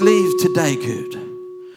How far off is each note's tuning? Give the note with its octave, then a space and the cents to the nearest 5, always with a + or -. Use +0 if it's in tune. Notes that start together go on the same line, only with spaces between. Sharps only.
F#4 -25 C#6 +15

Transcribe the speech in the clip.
liv till dig Gud.